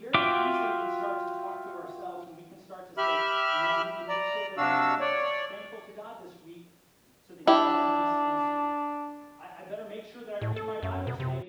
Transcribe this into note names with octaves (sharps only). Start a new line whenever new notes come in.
F4 F#4 E5 G5 D6
G4 E5 B5 F6
D5 A#5
C3 D4 F#4 F5 E6
C#5 D5
D4 E4 G4
A2
A4
F#2
B2
C3